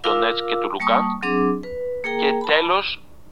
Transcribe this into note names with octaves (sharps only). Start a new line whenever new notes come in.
F4 A#4 F5 D6 E6
G3 A#3 A5 C#6 D#6
F#3 C4 D4 G#4 D6
B4
A#3 G#4 A#4 G5 A#5
A5 B5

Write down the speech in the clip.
Ντονέτς και του Λουκάνσκ. Και τέλος